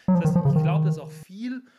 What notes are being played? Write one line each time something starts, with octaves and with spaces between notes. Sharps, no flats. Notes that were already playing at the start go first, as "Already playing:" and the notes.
F#3
F3
D#3
F3
C#3
D#3